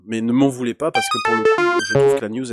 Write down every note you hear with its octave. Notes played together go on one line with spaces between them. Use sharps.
G5
D#6
A4
A4
F4
G6
C#3